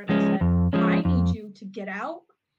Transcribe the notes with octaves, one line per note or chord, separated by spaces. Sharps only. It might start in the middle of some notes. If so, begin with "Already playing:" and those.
F3 G#3 C#4
F2
F3 G#3 C#4
F2